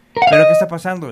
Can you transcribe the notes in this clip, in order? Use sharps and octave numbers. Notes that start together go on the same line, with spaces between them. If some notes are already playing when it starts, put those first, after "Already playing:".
A#4
F#5
F5
D#5